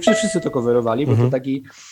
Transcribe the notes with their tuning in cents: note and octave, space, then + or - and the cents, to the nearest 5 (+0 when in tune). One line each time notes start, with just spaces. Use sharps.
E5 -15